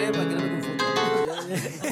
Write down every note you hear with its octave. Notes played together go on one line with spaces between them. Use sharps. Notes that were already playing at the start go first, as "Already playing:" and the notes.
Already playing: C#3 G#3 A4
E3
C3
C3
G#4 C5
C3
F#4 A4